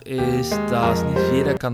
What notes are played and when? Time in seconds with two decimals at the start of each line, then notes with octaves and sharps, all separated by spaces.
0.18 D#2 G4
0.52 G#3
0.83 F2 A#4
1.16 G3 C5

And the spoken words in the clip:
ist, dass nicht jeder kann